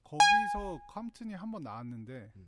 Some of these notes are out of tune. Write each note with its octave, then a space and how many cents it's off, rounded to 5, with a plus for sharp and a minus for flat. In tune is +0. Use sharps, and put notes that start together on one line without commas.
G#5 -20